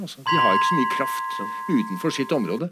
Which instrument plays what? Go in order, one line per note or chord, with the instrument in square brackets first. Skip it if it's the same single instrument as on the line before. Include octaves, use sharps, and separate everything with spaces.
[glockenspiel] A#5 C6 G#6 B6 F7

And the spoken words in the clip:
Altså. De har ikke så mye kraft utenfor sitt område.